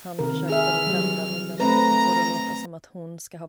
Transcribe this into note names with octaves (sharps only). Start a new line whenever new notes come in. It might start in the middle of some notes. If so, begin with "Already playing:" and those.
C3 D#3 A#4
G#4 E5 F6
F#3 G3
A3 C4 B4 A#5 A#6